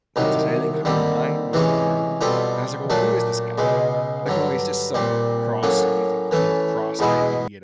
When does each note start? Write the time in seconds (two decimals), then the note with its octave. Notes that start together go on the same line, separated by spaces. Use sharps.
0.16 C2 C3 D#3 F#3
0.85 D#2 D3 G3 C4
1.53 C3 E3 G#3 C#4
2.21 B2 G3 C4 F4 A4
2.90 A#2 F#3 A3 D4
3.58 C#2 B2 G#3
4.26 G2 D3 F#3
4.94 A#2 G3 C4
5.63 A2 F#3 A#3 C#4
6.31 E3 A3 C#4
6.99 E2 B2 G#3 B3 E4